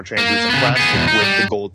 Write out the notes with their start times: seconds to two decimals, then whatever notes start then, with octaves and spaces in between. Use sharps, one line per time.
0.18 A#3
0.50 C#3 B3
0.77 B3 G#4
0.94 E2 B2
1.08 D#4
1.22 G3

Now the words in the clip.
a translucent plastic with the gold